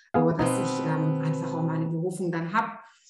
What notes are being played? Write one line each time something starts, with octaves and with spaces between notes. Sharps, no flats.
B3 G#4 F5
B2 B3 C4 D#4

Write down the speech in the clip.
aber dass ich ähm, einfach auch meine Berufung dann habe